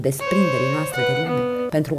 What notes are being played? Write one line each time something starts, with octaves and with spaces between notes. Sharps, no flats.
C5 C#5
B4 F#5
B3